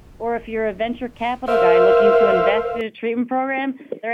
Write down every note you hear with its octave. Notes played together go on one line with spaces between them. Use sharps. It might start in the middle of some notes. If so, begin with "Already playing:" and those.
A#4 C5 E5 F5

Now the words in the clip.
or if you're a venture capital guy looking to invest in a treatment program, they're